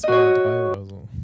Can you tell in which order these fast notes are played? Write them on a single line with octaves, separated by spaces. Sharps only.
D#5 F#4 C#5